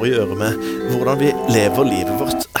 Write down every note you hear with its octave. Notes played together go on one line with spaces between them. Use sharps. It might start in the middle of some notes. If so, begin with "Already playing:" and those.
Already playing: G3 F#4 A4
C4
E4
G3
A4
F#3 G4 B4
F#4
F#5 A5
C4
F#5
E5 G5
C4
E4 D#5 F#5
E4
D#5 F#5
B3
E5 G5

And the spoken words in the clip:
å gjøre med hvordan vi lever livet vårt